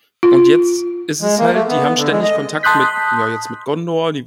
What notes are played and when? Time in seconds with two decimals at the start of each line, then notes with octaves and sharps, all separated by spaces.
0.23 F4
1.22 G#3
1.39 A#3
1.54 A3
1.68 B3
1.97 D3
2.12 G#3
2.23 D#5
2.63 A5 C6 D#6 F#6 G6 B6